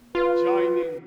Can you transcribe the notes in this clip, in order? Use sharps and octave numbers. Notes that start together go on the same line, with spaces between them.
F4 B4